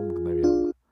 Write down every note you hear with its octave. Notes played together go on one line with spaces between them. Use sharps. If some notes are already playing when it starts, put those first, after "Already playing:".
Already playing: F4 G#4
D4 F4